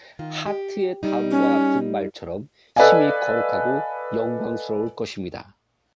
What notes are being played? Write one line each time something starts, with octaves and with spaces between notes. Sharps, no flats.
D#3 F4
G4
G3 D#4
C#4
A4 B4 D5 D#5 F5 G#5